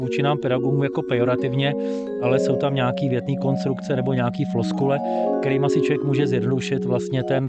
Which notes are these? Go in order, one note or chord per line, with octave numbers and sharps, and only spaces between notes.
A#3 F#4 A#4
F4
C#4
C4
F#4
C4
G#3 A#4 C#5
G#3
C4
F#3 G#4 C5
C#5
F#3 C5 D#5
F#3 C#5 F5
F#3
C#4
F#3
G#3 D#5 F#5
G#3
G#3
F#3
F#3
D#4
G#5
A#3 D#5 F#5
C#5 F5
F4
C5 D#5
C#4 G#4
F#4
F#4 G#4
C4
D#4
F#3
F#3
F#3
F4 G#4
F4
F5
D#5 F#5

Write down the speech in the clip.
vůči nám pedagogům jako pejorativně, ale jsou tam nějaký větný konstrukce nebo nějaký floskule, kterým si člověk může zjednodušit vlastně ten,